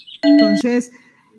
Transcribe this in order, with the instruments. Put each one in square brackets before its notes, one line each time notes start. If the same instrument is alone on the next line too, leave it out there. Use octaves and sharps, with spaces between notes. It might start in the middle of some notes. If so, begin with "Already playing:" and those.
[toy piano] D4 [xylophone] E5
[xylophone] E5